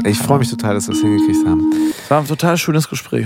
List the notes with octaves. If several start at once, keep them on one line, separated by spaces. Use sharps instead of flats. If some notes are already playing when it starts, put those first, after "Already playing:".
Already playing: A#3
D#4